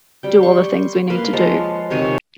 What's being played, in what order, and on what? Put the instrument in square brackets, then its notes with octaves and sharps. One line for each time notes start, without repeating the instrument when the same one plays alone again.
[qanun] G3 G5
C6 C#6
A#3 B4 F5 C6
F3 G#3 C#5 A5
C3 D#3 C#5 G#5